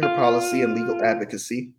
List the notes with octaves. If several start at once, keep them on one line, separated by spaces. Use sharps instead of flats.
F4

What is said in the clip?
her policy and legal advocacy